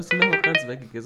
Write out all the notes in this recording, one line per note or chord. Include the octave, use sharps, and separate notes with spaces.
B4
A#4
G4
G4
D#5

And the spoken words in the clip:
hast die mir einfach ganz weggegessen.